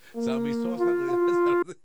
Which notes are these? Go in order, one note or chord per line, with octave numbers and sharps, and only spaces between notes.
A#3
F4
F4